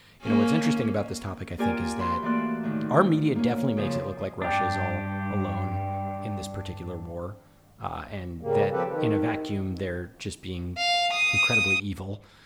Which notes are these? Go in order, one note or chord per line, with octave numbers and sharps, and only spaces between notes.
A#3 C#4
A#3 F4 G4 A#4 D5 G#5
F#4 B5 C6
E3 A3 A#3 A4 D5 F#6
A2 D3 D#3
A#3 C#4
C#3 F3 C#4 D4
G2 D4 G4
C#3 G3 A#3
F3 C4 G4 A4 B4
D#3
F5
D#6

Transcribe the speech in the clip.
you know what's interesting about this topic, I think, is that our media definitely makes it look like Russia is all alone in this particular war, uh, and that in a vacuum they're just being incredibly evil.